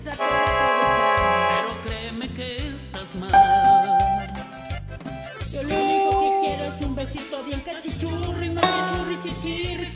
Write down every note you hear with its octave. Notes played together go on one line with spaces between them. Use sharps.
C4 G#4 C#5 D5 E5 G#5
G5
G4
F#2
F3 F#4